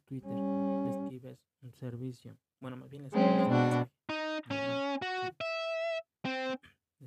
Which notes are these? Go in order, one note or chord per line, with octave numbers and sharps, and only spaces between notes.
G3 C#4
F#3 G#3 C4 C#4
B2 D4 F#4
D#4
C#4
F#4
E5
C4